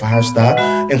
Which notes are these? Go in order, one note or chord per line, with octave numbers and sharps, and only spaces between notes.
B3
B4 D#5 F#5
G#3 F#4 E5 B5